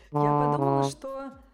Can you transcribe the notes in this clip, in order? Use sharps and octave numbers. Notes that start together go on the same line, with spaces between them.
D3
C#3